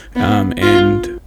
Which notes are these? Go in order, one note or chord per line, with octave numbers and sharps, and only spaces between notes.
B3
F4